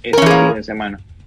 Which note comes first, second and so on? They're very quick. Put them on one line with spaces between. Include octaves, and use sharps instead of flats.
A#4 C#4 E3 G#4 A#3